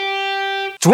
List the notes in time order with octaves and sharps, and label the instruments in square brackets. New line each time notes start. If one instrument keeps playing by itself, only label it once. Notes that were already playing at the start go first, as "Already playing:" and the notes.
Already playing: [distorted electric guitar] G4